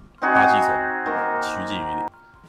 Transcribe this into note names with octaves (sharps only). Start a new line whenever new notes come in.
C4 D#4 F#4 G#4
D#3 A#3